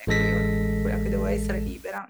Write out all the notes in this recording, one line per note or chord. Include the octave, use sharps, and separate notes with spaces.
A1 G#3 A4 A#6 B6